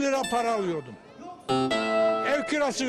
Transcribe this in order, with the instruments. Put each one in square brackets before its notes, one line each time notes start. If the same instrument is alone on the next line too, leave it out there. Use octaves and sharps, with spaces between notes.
[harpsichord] A5
C3
[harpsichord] A2 [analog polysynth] E5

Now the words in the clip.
lira para alıyordum. Ev kirası